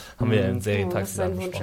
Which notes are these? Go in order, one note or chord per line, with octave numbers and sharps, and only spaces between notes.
B2